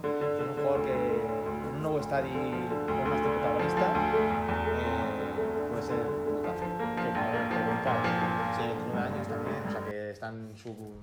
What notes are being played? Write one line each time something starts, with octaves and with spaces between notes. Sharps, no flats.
D3
D3
D3
D3
D2
D2
A3
D3
D2
D2
D2
D2
F3
D3
F3
D3
D2
D2
D3
D3
F3
F3
D2
A3
E2
E2
A3
C4
E2
D3
A3
D3
D3
D3
D3
D3
F3
F3
A#3
F3
A#1
A#3
F3
A#3
A#2
F3
F3
A#3
D3
F3
G2
A1
D3
A1
G2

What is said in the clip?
O sea, es un jugador que en un nuevo estadio con un Nastic protagonista eh, puede ser brutal. Que es jugador experimentado. Sí, 29 años también, o sea que está en su,